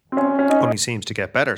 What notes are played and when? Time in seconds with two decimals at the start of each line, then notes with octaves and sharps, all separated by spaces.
0.12 C4
0.17 C#4
0.39 C#4
0.50 D#4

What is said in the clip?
only seems to get better.